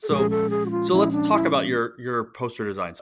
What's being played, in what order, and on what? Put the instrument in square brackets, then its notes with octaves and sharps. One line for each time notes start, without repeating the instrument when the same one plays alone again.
[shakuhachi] A4
[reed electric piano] A#2 F3 G#3 C#4 [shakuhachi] G#4
[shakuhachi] A4
G#4
F#4
F4
[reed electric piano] A#2 F3 G#3 C#4 [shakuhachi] E4
[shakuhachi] D4
E4